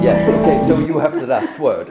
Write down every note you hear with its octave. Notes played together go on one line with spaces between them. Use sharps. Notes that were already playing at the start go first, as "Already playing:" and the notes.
Already playing: E3 G3
D5
A3
G5
C3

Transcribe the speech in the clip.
Yes, okay, so you have the last word.